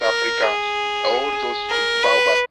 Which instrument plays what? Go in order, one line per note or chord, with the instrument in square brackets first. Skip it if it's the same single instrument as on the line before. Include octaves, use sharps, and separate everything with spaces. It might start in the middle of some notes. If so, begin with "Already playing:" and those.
Already playing: [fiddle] A#4
G#4
A#4
B4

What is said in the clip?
Africa all those baobab